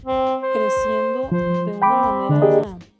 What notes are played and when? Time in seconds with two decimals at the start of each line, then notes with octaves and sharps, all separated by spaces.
0.05 C4
0.42 C5
1.32 F3 C5
1.82 C4 G5 B5 D6
2.29 D3 D4
2.42 G4 G#4 D#5